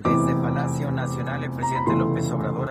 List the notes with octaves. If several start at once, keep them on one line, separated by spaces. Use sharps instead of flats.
F1 E2 C3 E3 D6
A#5
B5
F1 E2 C#3 E3 A3 C6